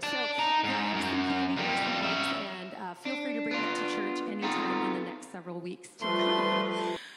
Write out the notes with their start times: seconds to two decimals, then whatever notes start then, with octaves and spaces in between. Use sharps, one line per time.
0.03 D5 A5
0.39 D#4 A#5
0.64 G#2
0.93 F#2
1.57 F2 G3
2.03 C#4 E5
3.05 D4
3.51 B3 D4 F4
4.42 B3 C4 D#4 F4 G#4 A4
6.02 F3 G3 A3 B4 C6